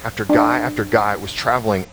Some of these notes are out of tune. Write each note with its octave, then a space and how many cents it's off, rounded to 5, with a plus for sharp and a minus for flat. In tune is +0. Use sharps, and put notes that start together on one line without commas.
D4 +25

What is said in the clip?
after guy after guy was traveling